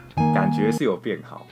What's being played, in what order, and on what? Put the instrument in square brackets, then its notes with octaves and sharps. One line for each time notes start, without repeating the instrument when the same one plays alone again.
[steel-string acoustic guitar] D#3 A#3 G#5